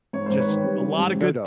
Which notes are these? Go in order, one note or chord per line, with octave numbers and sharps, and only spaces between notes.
G#2 C#5
G#2 C5
B4 C#5
D#3
G3
G3
G#2